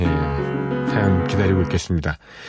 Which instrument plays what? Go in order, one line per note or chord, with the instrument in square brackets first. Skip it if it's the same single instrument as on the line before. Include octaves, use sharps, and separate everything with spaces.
[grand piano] C#3
C#2
F#3
C#3
B3
C#3
B3
C#2
C#2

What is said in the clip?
예, 사연 기다리고 있겠습니다.